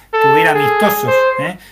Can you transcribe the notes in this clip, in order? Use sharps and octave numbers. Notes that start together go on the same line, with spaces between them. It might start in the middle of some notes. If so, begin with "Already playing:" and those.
A4
G#4
C5